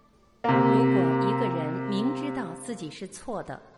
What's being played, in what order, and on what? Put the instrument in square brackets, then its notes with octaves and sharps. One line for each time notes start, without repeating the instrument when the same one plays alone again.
[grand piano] C3 A#3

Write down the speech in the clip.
如果一个人明知道自己是错的，